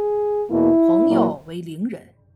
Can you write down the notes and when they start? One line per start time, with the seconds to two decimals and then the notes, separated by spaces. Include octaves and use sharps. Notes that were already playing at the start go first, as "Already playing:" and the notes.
Already playing: G#4
0.50 E2 B2 A#3 E4
1.07 A#2 F#3 A#3